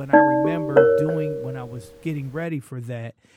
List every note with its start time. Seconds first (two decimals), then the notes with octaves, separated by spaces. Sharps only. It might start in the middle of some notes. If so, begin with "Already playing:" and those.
0.13 D#4 D5
0.45 G4
0.76 A#4 C#5
1.09 C#5